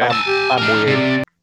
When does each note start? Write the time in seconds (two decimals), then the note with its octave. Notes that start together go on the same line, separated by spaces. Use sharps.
0.10 G#5 A5 E6
0.26 G4
0.58 D4 A#4 F6
0.87 C3 D5